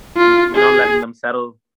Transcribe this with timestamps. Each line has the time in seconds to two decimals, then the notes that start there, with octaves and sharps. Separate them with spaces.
0.17 F4
0.55 G#4